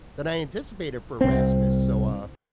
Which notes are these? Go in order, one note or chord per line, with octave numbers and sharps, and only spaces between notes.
C2 C4